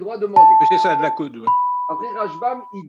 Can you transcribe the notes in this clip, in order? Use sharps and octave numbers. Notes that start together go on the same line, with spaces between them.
A5
B5